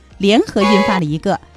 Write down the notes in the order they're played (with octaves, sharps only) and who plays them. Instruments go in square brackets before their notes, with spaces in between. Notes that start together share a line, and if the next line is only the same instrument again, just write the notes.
[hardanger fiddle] G#4 B4 [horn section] C#5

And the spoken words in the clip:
联合印发了一个